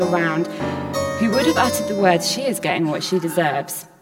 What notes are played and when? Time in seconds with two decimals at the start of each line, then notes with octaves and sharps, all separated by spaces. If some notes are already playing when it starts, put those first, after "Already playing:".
Already playing: E3 G#3 C4 D#4 F#4 C5 D5
0.60 F2 C#3 F#3 A#3 D4
0.94 C#5 D#5
1.29 D3 F#3 A#3 D#4 A#4
1.41 B4
1.48 C5
1.56 C#5
1.64 C5 D5
1.98 E3 G3 B3